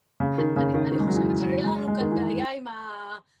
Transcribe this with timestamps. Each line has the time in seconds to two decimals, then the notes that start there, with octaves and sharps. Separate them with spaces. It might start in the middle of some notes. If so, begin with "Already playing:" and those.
0.20 C#3
0.38 D#3
0.56 C#3
0.74 D#3
0.92 D#3
1.00 G#3
1.08 F#3
1.16 E3
1.40 F#3
1.64 G#3
1.87 G#3
2.00 D#3
2.12 E3